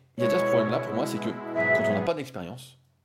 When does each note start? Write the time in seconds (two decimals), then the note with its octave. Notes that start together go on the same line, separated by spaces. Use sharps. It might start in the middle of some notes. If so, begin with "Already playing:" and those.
0.18 B2 G#3 E4 C#5
1.55 G#2 F#3 B3 G#4 E5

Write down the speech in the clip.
il y a déjà ce problème-là pour moi, c'est que quand on n'a pas d'expérience,